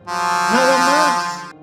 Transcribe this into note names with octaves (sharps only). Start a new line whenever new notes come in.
F3 F#3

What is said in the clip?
Nada más.